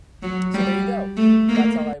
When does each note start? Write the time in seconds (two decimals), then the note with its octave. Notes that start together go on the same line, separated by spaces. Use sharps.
0.22 F#3
0.54 G3
1.17 A3
1.49 A#3